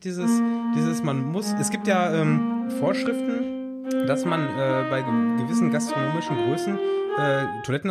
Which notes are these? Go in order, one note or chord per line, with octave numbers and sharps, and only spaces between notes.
A#3
A#3
G#3
G#3
A#3
C4
C4
D#4
D#4
A#3
A#3
D#4
F4
G4
G#4